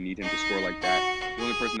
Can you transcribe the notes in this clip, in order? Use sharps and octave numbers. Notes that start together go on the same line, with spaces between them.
D#4
F#4
G#4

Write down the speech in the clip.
need him to score like that. The only person